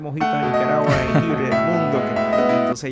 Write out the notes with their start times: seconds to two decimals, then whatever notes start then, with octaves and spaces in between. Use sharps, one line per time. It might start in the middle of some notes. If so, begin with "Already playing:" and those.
0.20 A3 F#5
0.43 B2
0.54 D#5
0.64 A3
0.86 A3
1.08 A3
1.29 B2
1.51 A2 E5
1.73 B3
1.95 G#3
2.16 A2 E5
2.33 D#5
2.38 B3
2.49 E4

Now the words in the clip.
mojito de Nicaragua de jengibre del mundo, que entonces